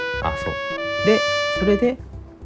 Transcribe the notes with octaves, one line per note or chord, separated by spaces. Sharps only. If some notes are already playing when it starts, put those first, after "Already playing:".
Already playing: B4
C#5
D5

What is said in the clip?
あそう。でそれで